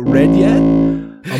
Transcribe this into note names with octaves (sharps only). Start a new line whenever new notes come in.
A1